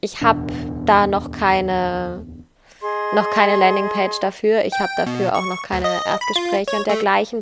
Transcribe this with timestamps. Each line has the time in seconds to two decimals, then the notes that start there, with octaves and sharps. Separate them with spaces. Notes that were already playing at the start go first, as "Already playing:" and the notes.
0.21 D1 E2 B2 D4
2.81 G#4 D#5 C6
4.72 G5
5.06 B2
5.35 C#6
5.72 D2
5.84 D#5
6.21 B5
6.36 F4
6.68 C#5
6.89 A3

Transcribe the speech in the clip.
Ich habe da noch keine noch keine Landingpage dafür. Ich habe dafür auch noch keine Erstgespräche und dergleichen.